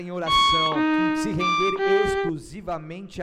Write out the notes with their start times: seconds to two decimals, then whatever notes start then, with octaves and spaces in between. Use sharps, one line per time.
0.28 C#6
0.74 D#4
1.41 D6
1.78 G4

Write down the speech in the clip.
em oração, se render exclusivamente